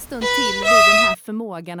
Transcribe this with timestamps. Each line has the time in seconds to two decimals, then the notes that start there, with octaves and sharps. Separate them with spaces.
0.23 B4
0.64 E5 D#6